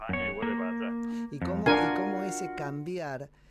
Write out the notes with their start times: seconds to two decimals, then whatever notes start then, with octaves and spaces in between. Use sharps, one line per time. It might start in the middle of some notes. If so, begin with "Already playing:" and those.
0.09 F#2 C#5
0.42 A#3
1.42 F2
1.66 D4 F4 F#4 A#4 G#5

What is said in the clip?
años y vuelve para atrás. ¿no? Y cómo, y cómo ese cambiar,